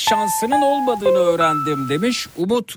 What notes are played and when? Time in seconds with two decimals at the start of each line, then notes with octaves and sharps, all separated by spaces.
0.07 A5
0.52 G#5
1.06 C5
1.41 E6